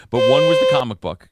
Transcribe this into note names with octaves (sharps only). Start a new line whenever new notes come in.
C5